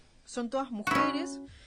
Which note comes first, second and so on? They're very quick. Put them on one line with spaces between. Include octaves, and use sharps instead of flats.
F#4 E4 C#4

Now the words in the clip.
Son todas mujeres